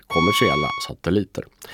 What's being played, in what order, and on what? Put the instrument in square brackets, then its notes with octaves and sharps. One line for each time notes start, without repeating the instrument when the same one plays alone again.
[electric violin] C#6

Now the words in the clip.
kommersiella satelliter.